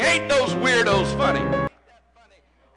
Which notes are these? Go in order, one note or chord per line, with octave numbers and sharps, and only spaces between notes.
G#2 C5
F3 C4
C#2 C5
C#4 C#5
C3 E3
C#5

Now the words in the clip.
Ain't those weirdos funny?